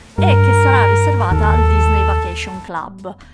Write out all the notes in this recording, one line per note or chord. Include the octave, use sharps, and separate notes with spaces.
G2 A#4
D#2 A4